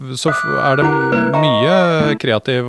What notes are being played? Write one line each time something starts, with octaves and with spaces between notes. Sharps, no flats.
E5 D6 D#6 F#6
E4 G4 A#4 B4 F#5
A#3 E4 B4
D#5 E5 G5 A#5 C#6
A3 E4